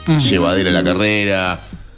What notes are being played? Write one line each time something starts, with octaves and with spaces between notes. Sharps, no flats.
C#4
F#3